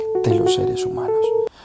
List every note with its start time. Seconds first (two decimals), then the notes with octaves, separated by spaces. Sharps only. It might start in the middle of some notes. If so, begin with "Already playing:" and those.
Already playing: A4
0.15 F#4
0.31 F4
0.46 F#4
1.08 A4
1.24 A#4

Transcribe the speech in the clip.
de los seres humanos